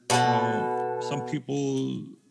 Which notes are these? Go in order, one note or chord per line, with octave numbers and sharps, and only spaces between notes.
B2 A4 F#5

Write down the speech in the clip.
uh, some people